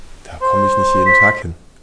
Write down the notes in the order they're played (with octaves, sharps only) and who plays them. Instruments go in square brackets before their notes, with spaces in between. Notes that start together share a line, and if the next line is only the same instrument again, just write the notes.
[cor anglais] C5
[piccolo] B6